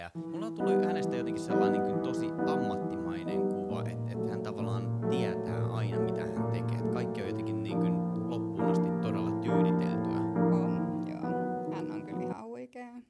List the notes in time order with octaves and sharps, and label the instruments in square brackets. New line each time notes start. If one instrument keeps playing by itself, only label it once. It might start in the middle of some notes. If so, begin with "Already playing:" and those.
[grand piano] E3
G3 B3 D#4
E3
G3 B3 D#4
E3
G3 B3 D#4
E3
G3 B3 D#4
A#2
F#3 A3
A#2
F#3 A3
A#2
F#3 A3
A#2
F#3 A3
A2
F3 A#3 D4
A2
F3 A#3 D4
A2
F3 A#3 D4
A2
F3 A#3 D4
D#3
F#3 B3
D#3
F#3 B3